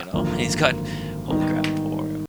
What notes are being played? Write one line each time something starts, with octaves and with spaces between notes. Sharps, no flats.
G#1 F#2 D3 F3 A#3
G#2 D#3 G3 B3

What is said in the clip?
You know, and he's got holy crap, four,